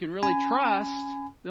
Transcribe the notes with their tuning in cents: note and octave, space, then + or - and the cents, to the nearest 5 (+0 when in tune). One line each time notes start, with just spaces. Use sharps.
C#4 +0 G#5 +0 B5 +30